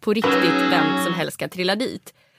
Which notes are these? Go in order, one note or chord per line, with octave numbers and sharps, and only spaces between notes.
F#3 C#4 D#4 G#4 B4 E6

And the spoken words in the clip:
på riktigt vem som helst kan trilla dit.